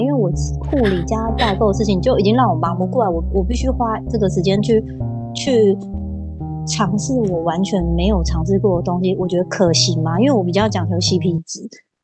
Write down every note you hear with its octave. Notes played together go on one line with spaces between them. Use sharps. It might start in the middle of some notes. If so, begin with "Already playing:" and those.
Already playing: D3
C#2
C3
C#2
C3
B2
F#3
C2
C3
D2
C3
A#2
G3
D#2
D#3
C3
E3
C2
B2
C3
E3
B2
F#3
G#2
D#3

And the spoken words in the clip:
因为我护理加代购的事情就已经让我忙不过来，我我必须花这个时间去去尝试我完全没有尝试过的东西，我觉得可行吗？因为我比较讲求 CP 值，